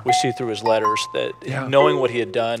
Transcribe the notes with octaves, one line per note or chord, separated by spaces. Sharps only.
F#5
A5
C6
F#4 A#4 C#5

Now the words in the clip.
We see through his letters that Yeah. knowing what he had done.